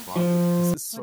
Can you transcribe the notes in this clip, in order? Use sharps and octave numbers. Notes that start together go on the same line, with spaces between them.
F3